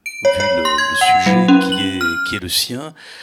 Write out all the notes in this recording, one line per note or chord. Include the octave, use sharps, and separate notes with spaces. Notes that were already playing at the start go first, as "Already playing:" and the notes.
D7
C#5
C#5
C6
G#6
F#5
F#3
C#4
F#7
F6